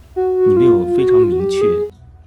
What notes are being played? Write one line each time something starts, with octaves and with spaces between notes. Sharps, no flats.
F#4
F4
F#4
F4
F#4
G4
G#4